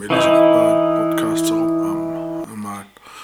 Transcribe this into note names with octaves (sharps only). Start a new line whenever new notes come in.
E3 D#4 E4